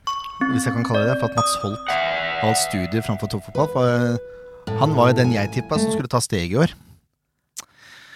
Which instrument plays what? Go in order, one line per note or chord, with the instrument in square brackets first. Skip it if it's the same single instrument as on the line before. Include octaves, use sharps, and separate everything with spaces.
[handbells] C#6
C4
D5
D#6
[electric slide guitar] E5 F#5
[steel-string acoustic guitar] B4
A2
G#5
A3